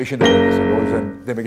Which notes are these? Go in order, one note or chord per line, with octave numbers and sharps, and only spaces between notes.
F#1 A#3 A#6 G7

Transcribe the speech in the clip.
eşim de Balıkesirli. O yüzden demek